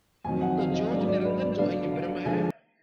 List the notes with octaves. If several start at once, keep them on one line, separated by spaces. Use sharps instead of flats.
F2 D#3 F#3 G#5
F#5
F5
D#5
G#2 F#3 D4 D5
D5
B4
D5
D3 F#3 B3 D4 F5
F5
D3 F3 G#3 D4 G#5